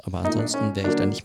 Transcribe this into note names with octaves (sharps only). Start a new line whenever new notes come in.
A#2 F3 A3 D#4
D4
C#4
D3 F#3 A#3 D4